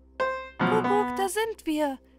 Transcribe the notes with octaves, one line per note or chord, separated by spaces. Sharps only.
C5
B2 F3 F#3
B3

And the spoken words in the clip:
Kuckuck, da sind wir,